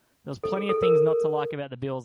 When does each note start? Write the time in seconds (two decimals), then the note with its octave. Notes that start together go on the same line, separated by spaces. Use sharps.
0.44 A4
0.57 G#4
0.69 A4
0.82 A#4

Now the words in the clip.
there was plenty of things not to like about the Bills.